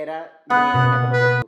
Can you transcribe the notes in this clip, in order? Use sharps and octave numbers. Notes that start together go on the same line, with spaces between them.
B3 F#5
B2 A#3
B4